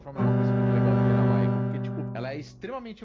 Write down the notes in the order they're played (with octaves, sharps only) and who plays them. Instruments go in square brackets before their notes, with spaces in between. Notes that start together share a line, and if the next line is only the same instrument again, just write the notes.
[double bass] B2 G3